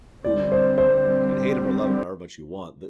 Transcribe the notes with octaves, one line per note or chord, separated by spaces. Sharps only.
D3 G3 C4 D5
C5
C5